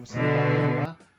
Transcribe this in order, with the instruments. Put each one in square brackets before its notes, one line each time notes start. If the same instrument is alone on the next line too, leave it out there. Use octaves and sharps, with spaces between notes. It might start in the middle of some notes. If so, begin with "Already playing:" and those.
[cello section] B2 D3